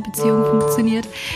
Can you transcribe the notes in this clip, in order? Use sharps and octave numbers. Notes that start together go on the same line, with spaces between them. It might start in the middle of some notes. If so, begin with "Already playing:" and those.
D3